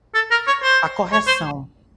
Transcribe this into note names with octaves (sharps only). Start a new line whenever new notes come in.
A4
A#4
C#5
C5
C#5
C5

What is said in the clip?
a correção